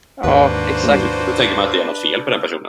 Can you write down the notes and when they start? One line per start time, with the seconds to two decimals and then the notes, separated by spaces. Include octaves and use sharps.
0.24 D#2 G#2 A#3 D4 F#4 B4 C5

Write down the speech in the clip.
Ja, exakt. Då tänker man att det är något fel på den personen.